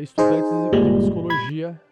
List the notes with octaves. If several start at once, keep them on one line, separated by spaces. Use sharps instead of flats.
D#4 G#4 C5
G1 A#2 G3 G#3
B5 G#6